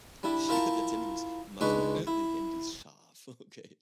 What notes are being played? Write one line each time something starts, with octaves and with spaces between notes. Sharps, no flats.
G3 D4 E4
E4 F4 A#4 G5 A5 A#5
C#2 G#3 D4 D#4 B4 C#6
E4